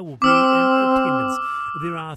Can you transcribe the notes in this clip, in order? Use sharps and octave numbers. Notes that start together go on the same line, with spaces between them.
C4 D6 E6 F6